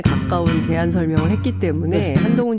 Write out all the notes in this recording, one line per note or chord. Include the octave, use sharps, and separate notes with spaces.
F2 C3
F2 A2 B3
F#2
E3 G#3 A3 C4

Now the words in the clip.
가까운 제안 설명을 했기 때문에 네. 한동훈